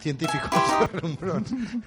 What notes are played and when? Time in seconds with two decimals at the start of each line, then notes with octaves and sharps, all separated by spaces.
0.24 E5 G#5
0.52 E4 G4 B4 C5
0.69 D#4 G4 D#6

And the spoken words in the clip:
científicos de relumbrón.